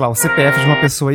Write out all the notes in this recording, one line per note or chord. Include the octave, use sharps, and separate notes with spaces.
C3 F3 A#4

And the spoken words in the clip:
lá, o CPF de uma pessoa.